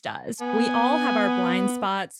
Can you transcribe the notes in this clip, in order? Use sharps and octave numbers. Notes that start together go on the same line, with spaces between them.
B3 G#5